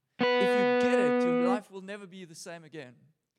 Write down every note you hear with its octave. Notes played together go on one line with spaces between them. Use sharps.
B3 B4